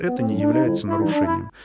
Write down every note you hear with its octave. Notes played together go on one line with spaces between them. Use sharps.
B3
C4
A2 F#3 C#4
D4
D#4
F2 D3 G3 E4
E4
G2 E3 G3 D#4
D4
E4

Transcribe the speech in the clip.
Это не является нарушением.